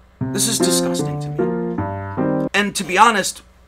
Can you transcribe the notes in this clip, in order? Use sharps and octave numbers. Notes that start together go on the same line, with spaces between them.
C3
F3 C4 F4
D3
F3 A#3 F4
G2
D#3 G3 C4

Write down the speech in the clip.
This is disgusting to me. And to be honest,